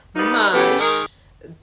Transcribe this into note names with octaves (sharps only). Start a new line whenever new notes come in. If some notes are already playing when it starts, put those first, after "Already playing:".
G3 A#3 B3 D#4
C#3 E3 A3 B3 G4
D#3 G#3 G#4 A#4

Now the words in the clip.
Mas